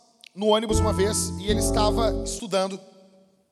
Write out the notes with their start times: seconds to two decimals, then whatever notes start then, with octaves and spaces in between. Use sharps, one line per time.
0.70 F2 C#3 E4 A4
1.48 F#1 F3 A3 C#4 G4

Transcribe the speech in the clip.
no ônibus uma vez e ele estava estudando.